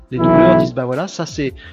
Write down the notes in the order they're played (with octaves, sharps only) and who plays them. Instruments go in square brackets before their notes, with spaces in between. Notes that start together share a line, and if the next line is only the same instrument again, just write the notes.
[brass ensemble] B1 E3 E4